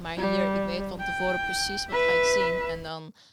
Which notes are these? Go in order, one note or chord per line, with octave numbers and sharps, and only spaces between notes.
G3
G5
B4 E5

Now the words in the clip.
Maar hier, ik weet van tevoren precies wat ga ik zien. En dan